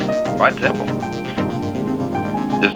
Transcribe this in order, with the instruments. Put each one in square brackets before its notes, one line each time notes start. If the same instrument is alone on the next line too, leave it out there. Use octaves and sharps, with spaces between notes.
[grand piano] D#5
[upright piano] C3 F3 G#3 [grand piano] F5
[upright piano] C3 F3 G#3 [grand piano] G5
[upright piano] C3 F3 G#3 [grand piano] G5
[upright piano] C3 F3 G#3
G2 D#3 G#3
[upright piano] G2 D#3 G#3 [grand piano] G5
[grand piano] G#5
[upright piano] D#3 G#3 [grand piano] G#5